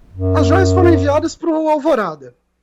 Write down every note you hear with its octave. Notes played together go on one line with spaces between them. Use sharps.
F#2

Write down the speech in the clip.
as joias foram enviadas para o Alvorada.